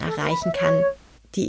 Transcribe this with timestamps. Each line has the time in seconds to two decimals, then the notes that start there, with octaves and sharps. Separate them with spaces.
0.07 A4
0.19 A#4
0.30 B5
0.42 E5
0.54 C#5